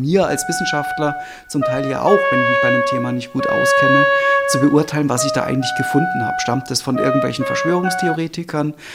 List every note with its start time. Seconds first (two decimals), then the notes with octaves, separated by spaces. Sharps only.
0.29 F#5
1.62 D#5
2.08 C#5
3.41 C#5
5.18 D#5
5.63 F#5
6.96 D#5
7.41 C#5
7.85 F#5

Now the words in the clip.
mir als Wissenschaftler zum Teil ja auch, wenn ich mich bei einem Thema nicht gut auskenne, zu beurteilen, was ich da eigentlich gefunden habe. Stammt das von irgendwelchen Verschwörungstheoretikern?